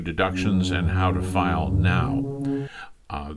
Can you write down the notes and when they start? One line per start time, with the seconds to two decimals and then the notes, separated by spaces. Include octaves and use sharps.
0.29 F#2
1.63 F#2
1.70 G2
1.88 B2
2.06 C#3
2.23 C#3
2.41 C#3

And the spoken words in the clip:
Deductions and How to File Now. Uh,